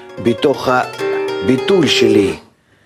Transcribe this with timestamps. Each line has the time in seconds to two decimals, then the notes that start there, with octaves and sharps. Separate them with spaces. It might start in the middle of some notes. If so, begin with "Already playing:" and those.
Already playing: F#3 A#3 C#4
0.09 C#5
0.17 C5
0.26 C#5
0.38 C5
0.54 A#4
0.69 A4
0.83 A4
0.93 A#4
0.98 D#3 G3 C4 A4
1.28 A#4
1.58 G#4
1.81 F#4
1.88 G4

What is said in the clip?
בתוך הביטול שלי